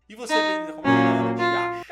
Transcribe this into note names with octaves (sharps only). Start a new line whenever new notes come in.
D#4
A#2 F#3 A#3 C#4
F4